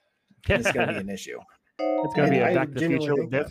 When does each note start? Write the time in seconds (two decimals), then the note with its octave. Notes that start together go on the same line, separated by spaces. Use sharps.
1.79 D#4 C5 C#5 E5 F#5
1.98 A#5
2.15 F#3 A4 E5 F5
2.34 B4 G5